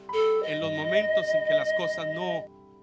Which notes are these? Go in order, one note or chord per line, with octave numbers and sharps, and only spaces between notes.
A4
D#5